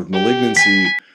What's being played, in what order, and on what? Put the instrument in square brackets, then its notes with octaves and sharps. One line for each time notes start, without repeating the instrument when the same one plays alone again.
[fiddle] G4
[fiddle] G#5 [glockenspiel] B6